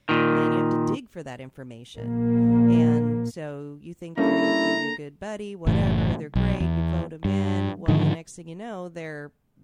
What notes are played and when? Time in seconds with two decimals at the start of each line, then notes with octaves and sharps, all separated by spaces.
0.09 A#2 D#3
1.95 A#1 A#3
4.18 G3 A#3 C#4 D4 E4 A4 A#5
5.67 F#1 A2 E3
6.36 B1
6.60 E2
7.25 G2
7.88 G#2 D3 D#3 F3